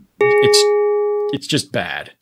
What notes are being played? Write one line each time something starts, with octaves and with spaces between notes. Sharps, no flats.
G#4